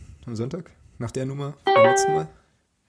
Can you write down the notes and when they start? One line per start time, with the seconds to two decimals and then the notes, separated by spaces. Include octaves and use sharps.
1.67 G4
1.76 C#5
1.84 G4